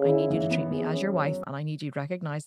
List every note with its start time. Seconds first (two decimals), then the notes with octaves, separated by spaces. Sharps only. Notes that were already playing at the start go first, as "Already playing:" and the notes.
Already playing: C#3 G#4
0.09 E4
0.30 E3
0.50 B3
0.71 G#4
0.92 C#4
1.13 F#3